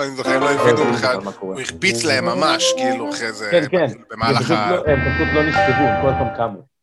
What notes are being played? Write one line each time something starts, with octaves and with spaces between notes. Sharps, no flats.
C4 E4 F4 D5
C#4 A4 F5 C6
A4 C5 C#5 D#5
A#2 B3 G#4 A#4
E2
A#2
A2
F3
F#3
E4
C5
C4
D4
A2 A3 B3
G1 E2 A#2 D3 C4
G1 D5 G5 F6